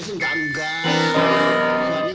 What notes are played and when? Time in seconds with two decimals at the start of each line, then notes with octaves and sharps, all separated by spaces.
0.20 A6 C7 C#7
0.84 E3 B3 C4 D4 A#4 F#7
1.14 F#2 C3 E3 D#5